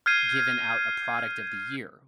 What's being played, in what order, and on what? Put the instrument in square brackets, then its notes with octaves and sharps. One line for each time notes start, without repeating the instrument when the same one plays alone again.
[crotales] F6 G6 G#6 C7 D#7